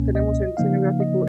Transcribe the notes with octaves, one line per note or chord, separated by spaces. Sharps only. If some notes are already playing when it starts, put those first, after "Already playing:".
Already playing: C#2 B2 A#3 C#4
D#5
C#3 F3 A#3 D#4 F5
D#5